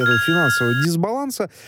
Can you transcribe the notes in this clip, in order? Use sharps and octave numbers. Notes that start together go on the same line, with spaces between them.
F6
G#6
F7